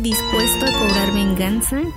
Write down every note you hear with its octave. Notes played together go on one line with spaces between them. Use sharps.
A#3 B5
F3
A#5
A#3
A5
C#4
B5
F3 A#5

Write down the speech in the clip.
dispuesto a cobrar venganza